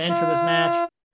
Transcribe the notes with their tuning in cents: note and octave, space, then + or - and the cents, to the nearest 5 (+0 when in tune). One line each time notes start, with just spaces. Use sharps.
F4 -35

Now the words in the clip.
enter this match.